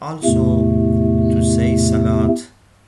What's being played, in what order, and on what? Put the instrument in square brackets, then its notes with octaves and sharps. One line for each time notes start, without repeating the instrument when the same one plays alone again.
[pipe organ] E2 A2 C3 A3